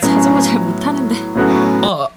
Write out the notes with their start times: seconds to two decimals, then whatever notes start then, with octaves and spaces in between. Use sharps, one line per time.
0.02 A2 F#3 B3 C#4
1.35 A2 F#3 B3 C#4 F#4 A4